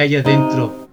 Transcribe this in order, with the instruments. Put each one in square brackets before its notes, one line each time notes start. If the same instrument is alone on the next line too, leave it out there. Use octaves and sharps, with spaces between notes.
[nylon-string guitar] C3 D#4